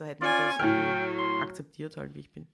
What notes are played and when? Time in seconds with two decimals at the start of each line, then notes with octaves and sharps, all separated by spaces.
0.21 C#4 F4 D5 G#5
0.59 A2 F#3 G5 F6
1.19 C6